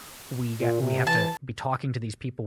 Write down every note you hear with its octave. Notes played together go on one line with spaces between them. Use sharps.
A#2
C3
E3 A5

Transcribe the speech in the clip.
we got, we have to be talking to these people.